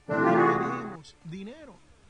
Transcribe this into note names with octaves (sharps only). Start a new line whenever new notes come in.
C3 E3 A3 C4 D4
F4 G4
F#4 G#4